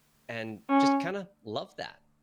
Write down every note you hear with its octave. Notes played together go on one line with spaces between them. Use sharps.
C#4